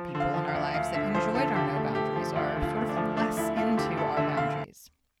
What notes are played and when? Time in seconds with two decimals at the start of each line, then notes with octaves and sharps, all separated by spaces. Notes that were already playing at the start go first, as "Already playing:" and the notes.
Already playing: F3
0.15 D3
0.20 F5
0.34 F3
0.48 F5
0.54 D2
0.74 D2 F5
0.94 D3 E5
1.14 F3 C5
1.35 D3 A4
1.55 D3 G4
1.76 A3
1.95 A3 G4
2.16 F3
2.35 D2 F4
2.56 D3
2.63 F4
2.77 A3
2.89 D4
2.96 F3
3.17 A3 D4
3.37 D2 E4
3.57 A3 F4
3.77 D3 G4
3.97 D2 A4
4.17 D3 E5
4.37 D3 F5